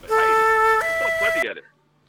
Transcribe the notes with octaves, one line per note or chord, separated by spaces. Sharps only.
A4
E5